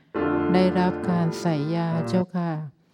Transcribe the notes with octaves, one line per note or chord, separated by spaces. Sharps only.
F2 D3 A3 F4
A2 G3
A#2 G3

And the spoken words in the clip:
ได้รับการใส่ยาเจ้าค่ะ